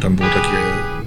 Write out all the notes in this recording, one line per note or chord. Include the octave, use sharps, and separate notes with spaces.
G4 G#4 B4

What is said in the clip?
Tam było takie